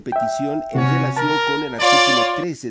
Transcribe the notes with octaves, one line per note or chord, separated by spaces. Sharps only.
E5 G5
C3 C#4 F#4 C#5
A#4 A5
F4 C#5 D5